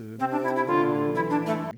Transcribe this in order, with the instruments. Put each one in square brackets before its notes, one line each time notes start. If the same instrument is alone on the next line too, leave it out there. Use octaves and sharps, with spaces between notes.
[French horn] C3 [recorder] C4
[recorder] D4
E4
E4
[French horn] D3 [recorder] F4
[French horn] E3 [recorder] E4
[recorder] D4
A3